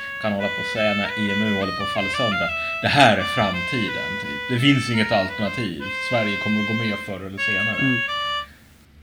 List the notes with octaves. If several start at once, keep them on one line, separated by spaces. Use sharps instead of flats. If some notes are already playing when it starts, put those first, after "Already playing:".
Already playing: C#5
B4
A4
A#4
B4
B4
B4
D#5
D5
C5
D5
F5
E5
D5
C5
B4
B4
A4
A#4
B4
C5
C5
C#5
C#5
D5